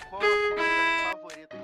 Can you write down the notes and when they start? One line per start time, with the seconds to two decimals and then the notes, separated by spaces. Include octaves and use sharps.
0.21 G#4
0.57 E4